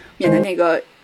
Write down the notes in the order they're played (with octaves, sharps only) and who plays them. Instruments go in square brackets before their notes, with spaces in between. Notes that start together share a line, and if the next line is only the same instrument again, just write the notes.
[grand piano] D#3 G#3 C5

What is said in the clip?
免得那个